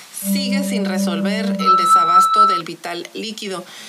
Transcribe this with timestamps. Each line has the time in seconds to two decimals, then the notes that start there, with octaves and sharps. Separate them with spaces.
0.24 G3
1.60 E6